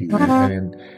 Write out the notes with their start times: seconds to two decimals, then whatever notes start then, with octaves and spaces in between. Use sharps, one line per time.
0.10 G#3
0.19 D4
0.27 C4